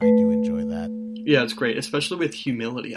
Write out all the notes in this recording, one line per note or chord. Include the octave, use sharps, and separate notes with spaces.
A3 B4